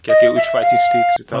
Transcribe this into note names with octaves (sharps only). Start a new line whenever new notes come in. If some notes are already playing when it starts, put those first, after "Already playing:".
D#5
E5
F5